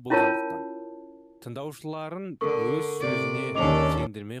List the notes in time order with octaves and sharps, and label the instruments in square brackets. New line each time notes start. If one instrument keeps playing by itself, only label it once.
[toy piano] C#4 E4 F4 A#4 C#5 A5
[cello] D3 [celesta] A4 A#4 C#6
[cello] C3 D5
[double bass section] D#2 D#3 C#4 [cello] D4 A4 [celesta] D#5 D6 F7